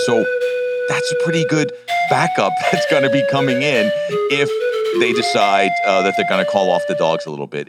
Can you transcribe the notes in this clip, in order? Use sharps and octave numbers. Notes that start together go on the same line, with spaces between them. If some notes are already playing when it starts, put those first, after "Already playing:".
Already playing: B4
B4
F5
F#5
F5
D5
C#5
B4
C#5
D5
D5
G#4
A4
A4
B4
A4
A4
F4
F#4
G#4
F5
F5
D5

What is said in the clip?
So that's a pretty good backup that's going to be coming in if they decide uh, that they're going to call off the dogs a little bit.